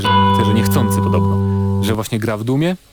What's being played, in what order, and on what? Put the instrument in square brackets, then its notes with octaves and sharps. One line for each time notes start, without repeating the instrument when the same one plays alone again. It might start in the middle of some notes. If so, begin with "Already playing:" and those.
[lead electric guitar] G2 B4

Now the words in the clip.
Twitterze niechcący podobno, że właśnie gra w Dumie.